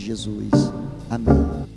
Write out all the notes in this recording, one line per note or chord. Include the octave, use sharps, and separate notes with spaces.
C#3 G3 A#3 D4
D2 C#3 G3 A#3 C#4